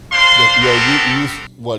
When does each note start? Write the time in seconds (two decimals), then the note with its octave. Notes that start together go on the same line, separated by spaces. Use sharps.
0.12 D4 C5 F5 C6
0.62 B3 C4 F#4 G4 A4 A#4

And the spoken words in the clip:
the, your you use well.